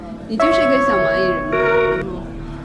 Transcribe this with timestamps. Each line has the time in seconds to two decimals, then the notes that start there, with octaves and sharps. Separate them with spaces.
0.40 C#5 E5 C#6
1.53 F#4 A#4